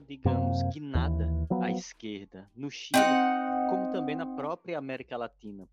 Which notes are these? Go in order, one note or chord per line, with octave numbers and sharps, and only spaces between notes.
F#2 C3 A#3 C4
D#2 E3
F3 F#3 B3
C4 D#4 F#5